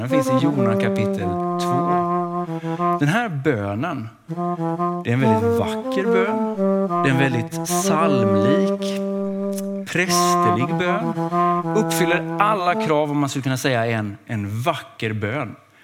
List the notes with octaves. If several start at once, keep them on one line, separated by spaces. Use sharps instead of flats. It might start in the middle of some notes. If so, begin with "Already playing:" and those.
C4
C4
E3
A3
G3
F3
E3
E3
F3
E3
F3
E3
F3
A3
A#3
A3
C4
A#3
A3
G3
F3
E3
E3
E3
F3
G3
G3
G3
F3
F3
E3
F3
E3
E3
F3
E3
F3
A3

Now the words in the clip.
Den finns i Jona kapitel 2. Den här bönen, det är en väldigt vacker bön. Det är en väldigt psalmlik prästerlig bön. Uppfyller alla krav om man skulle kunna säga en, en vacker bön.